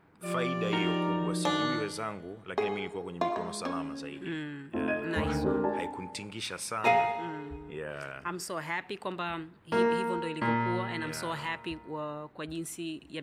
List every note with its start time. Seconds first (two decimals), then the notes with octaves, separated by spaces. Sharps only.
0.23 F3 F4 G4 D5
0.73 D#4 F#4 A#4
1.45 D#3 D4
2.58 G#4
3.21 F4
3.36 G#3
3.65 C#4
4.73 A3 C4 D#4 F4
4.88 D#5 G#6 D#7
5.15 D2 D#3
5.42 G#3 C4 D4 G4 A#4
5.64 G4 D5 G#5 A5
6.84 G#4 F5 G#5 A#5
9.72 A#3
10.41 A#2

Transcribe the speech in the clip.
faida hiyo kubwa. Sijui wezangu lakini mi ilikuwa kwenye mikono salama zaidi. Mm, yeah, nice haikuntingisha sana. Mm. yeah. I'm so happy kwamba hivyo ndo ilivyokuwa and I'm so happy wa, kwa jinsi ya